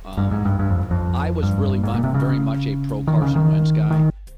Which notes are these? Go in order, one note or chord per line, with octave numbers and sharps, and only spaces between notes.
G2
G#2
G2
G2
F2
F2
G2
G#2
A#2
C3
C#3
D#3
C#3
D#3
D#3